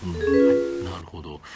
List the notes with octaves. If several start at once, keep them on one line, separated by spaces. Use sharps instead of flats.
A4
G#4
C#4
B4
F4